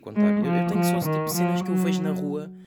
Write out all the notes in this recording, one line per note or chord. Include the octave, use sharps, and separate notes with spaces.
G#3
F3
F3
D#3
F3
F#3